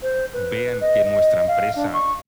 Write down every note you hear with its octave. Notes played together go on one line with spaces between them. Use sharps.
C5
B4
D#5
D#5
F5
D4
C#6